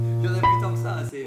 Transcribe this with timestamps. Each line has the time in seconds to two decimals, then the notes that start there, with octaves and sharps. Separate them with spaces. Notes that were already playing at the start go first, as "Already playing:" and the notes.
Already playing: A#2
0.43 B5